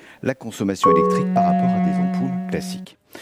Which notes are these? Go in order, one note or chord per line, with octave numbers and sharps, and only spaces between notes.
F#3 G#4 B4 C#6
F5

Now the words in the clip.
la consommation électrique par rapport à des ampoules classiques.